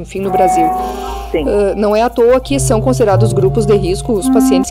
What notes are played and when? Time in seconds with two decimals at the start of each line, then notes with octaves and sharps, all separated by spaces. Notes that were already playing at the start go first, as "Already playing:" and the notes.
0.23 A#2 F3 F#3 A3
0.48 G2 B2 F#3 F#4
0.76 G#3 F4 C5
0.94 G4
2.47 C3
3.12 A#2
3.27 C#3
4.22 C4